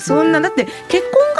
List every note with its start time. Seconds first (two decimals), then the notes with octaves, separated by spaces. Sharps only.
0.09 A4
0.90 B4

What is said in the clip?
そんなだって結婚